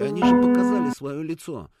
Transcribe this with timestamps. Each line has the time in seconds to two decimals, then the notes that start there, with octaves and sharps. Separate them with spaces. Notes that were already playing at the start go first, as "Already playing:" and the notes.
Already playing: G#3
0.22 B3